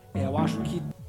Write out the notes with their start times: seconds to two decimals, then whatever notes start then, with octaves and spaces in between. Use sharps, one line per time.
0.15 G2
0.38 E3 A3 D4
0.60 D2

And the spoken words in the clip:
É, eu acho que